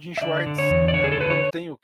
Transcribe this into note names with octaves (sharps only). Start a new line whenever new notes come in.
E5
D3 D5
D3
C#5
E2
D5
D3 C#5
G#4
A4
D3 B4
C#5